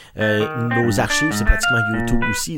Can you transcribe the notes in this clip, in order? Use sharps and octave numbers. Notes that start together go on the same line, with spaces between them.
A3
D#3
C4
G2
D4
G#2
A3
F5
A#2
B4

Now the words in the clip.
euh, nos archives, c'est pratiquement YouTube aussi.